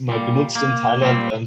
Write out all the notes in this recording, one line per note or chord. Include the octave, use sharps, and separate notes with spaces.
A#2 G3
A#3
A#2 G3 C4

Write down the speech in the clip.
mal benutzt in Thailand. Ähm,